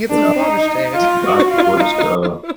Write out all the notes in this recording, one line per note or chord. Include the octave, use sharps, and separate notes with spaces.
D4
D#4
F4
F#4
F4
D#4